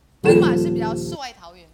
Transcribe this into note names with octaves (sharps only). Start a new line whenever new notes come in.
D#1 F3 A4 E7